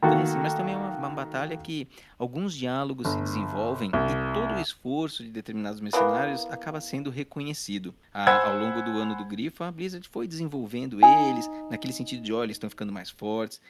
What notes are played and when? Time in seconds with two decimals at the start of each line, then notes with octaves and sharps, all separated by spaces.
0.02 D#3 A3 A#3 F#4 A4
3.05 G1
3.93 C2
5.93 E3 A#3 B3
8.27 C5 F#5 G#5 B5 E6 G#6
11.03 D#4 G#5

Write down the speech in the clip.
Tansin, mas também é uma, uma, batalha que alguns diálogos se desenvolvem e todo o esforço de determinados mercenários acaba sendo reconhecido. A, ao longo do ano do Grifo, a Blizzard foi desenvolvendo eles, naquele sentido de, olha, eles estão ficando mais fortes,